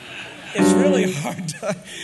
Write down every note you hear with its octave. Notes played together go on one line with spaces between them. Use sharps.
G2 F#3